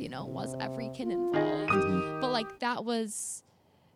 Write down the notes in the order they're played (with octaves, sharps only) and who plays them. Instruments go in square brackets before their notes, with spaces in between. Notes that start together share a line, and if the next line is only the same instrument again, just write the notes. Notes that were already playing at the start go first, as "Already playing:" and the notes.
[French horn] C3
F4
[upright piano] D#3 G#4 D#5
[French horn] D#3 [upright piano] G4 D#6 D#7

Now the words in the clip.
You know, was every kid involved? Mhm. But like that was,